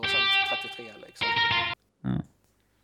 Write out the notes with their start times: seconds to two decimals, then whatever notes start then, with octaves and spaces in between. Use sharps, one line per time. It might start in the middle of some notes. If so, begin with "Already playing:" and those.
0.03 G4
1.23 A#4
1.38 A#4
1.52 F4